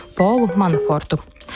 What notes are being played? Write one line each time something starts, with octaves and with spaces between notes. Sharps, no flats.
B6
G5
B4
G#4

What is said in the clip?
Polu Manafortu.